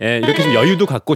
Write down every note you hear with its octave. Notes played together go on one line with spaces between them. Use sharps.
D#4
A4
E4
C#5
B4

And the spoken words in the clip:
예, 이렇게 좀 여유도 갖고